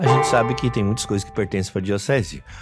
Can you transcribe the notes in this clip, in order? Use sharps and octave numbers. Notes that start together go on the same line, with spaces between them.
G4 A4 C6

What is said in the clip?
A gente sabe que tem muitas coisas que pertencem para diocese.